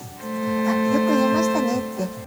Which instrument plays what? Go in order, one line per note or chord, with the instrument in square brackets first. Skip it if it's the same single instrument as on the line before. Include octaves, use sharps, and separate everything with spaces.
[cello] A3 C5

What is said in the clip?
あよく言えましたねって